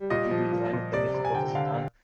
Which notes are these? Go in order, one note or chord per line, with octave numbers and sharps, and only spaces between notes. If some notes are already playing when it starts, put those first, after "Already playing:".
Already playing: G3
A#2 D#5
F3
A#2
A#2
C3 D5
C3
G#5
D3 G5
D3 F5